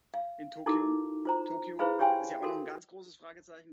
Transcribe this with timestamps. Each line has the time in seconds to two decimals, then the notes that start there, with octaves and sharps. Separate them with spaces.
0.14 F5
0.66 D#4 E4 F#4 A4 A#4 D6
1.25 F4 C5 A#5
1.79 E4 G#4 B4 C5 F5 B5
1.99 G4 C#5 F5 G5 G#5 C6
2.42 F#4 A4 A#4 C6